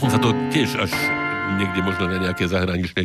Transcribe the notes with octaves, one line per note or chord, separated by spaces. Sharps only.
C#3 B3 A5
D3 F4 C7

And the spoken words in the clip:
som sa to tiež až niekde možno na nejakej zahraničnej